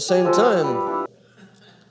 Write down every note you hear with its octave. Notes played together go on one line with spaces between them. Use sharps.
G4 G#5
F3 G#3 A4 C5
F#4 G4 C#5 F5
G3 B4
D4 E4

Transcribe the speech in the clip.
same time,